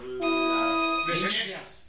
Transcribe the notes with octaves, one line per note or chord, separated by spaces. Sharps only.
E4 D#6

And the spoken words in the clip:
la niñez,